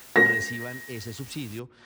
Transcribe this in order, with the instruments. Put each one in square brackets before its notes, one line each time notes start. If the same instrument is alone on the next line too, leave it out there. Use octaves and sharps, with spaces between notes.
[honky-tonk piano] A#6